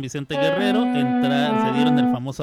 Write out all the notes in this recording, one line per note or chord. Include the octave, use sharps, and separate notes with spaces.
C#4
B3
A3
B3